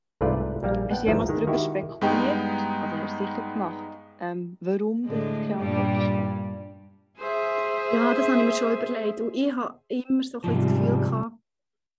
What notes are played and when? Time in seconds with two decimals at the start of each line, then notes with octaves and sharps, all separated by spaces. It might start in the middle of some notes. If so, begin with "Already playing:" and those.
0.21 C2 G#2 A3 F4 B4 D5
0.63 A#1 G3 A#3 F5
0.91 B3 F#5 G5 A5
1.06 G1 D2 G#2 E3 F3 A#5
1.29 D#3 G#3
1.47 D#3 E4 F#4 G4
2.01 G2 G#3 B3 D#4 G5
5.06 A2 D3 G#3
5.58 G2 A#2 G3
7.18 G#4 C5 E5
10.44 G#2 C3 F3 G3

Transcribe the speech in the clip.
Hast du jemals darüber spekuliert, also hast du sicher gemacht, ähm, warum das keine Antwort ist gekommen? Ja, das habe ich mir schon überlegt. Und ich habe immer so ein bisschen das Gefühl gehabt,